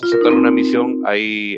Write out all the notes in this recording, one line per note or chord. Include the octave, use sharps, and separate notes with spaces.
F4
A#4
D#4
C4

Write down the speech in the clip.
a aceptar una misión hay